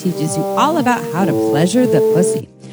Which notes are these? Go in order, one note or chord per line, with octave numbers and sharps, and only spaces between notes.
G3
A#3
A2
A3